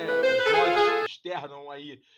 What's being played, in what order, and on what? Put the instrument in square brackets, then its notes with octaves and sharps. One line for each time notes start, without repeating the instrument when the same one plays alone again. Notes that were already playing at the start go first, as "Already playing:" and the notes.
Already playing: [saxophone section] G#2 E3 A3
B4
C5
B4
A4
G#4
F4
G#4
A4